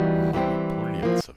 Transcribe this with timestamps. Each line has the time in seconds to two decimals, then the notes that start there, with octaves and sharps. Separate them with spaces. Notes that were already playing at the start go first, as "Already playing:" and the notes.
Already playing: E3 G3 B3 D#4 F#4
0.34 E3 G3 C4
1.03 F3 A#3